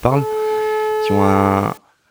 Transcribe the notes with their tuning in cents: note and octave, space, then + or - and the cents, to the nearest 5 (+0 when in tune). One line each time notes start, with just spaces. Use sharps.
A4 -35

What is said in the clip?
parle, qui ont un